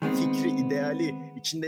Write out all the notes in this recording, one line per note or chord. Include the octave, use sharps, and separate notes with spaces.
D#3 G#3 B3 C4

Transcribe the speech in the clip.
fikri, ideali içinde